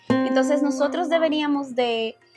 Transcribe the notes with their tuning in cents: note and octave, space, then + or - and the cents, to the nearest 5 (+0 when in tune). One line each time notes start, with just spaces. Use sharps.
C4 +5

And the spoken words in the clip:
Entonces nosotros deberíamos de,